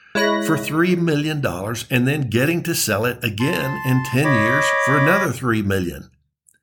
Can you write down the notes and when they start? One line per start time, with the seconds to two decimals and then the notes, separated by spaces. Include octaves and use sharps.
0.15 G#3 E4 C#5 B5 F#6 A#6
3.40 A5 C6
4.24 C#5 D#5 B5 D6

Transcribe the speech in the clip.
for $3 million and then getting to sell it again in 10 years for another 3 million.